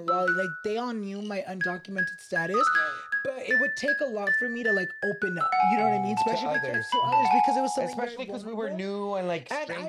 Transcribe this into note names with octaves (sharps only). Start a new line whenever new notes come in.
E6
F#6
G#6
G#6
G#6
D#6
E6
F#6
G#6
G#6
A6
G#6
A6
A6
G#6
F#6
E6
F#5
G#5
F#5
A5
G#6
G#6
B5
A5
F#5
G#5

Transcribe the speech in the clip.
and Raleigh, like they all knew my undocumented status. But it would take a lot for me to like open up. You know what I mean? Especially because others. to others, because it was something Especially because we were new and like stranger And